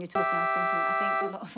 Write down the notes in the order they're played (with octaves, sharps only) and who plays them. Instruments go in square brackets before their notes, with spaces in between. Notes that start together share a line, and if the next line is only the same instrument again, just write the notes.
[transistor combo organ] G4 E5